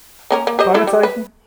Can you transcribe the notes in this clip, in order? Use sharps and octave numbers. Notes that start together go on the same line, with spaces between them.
A#3 C#4 A#4
A#3
G4 C5 D#5
E4 F#4 A4
G3
B4